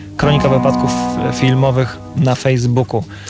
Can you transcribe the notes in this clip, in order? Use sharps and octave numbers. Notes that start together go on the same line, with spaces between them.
B1 B3 D#5 G#5 C6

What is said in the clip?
Kronika wypadków e, filmowych na Facebooku.